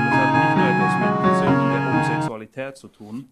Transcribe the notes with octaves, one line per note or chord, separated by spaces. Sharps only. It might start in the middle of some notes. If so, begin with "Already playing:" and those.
Already playing: A#2 C#3 G#5
C#3 D#4
D#3 G#5
F#3 G#5
F#3 F#4
G#3 F#4
F#3 C#5
C#3 A#4
G#5
D#3 D#4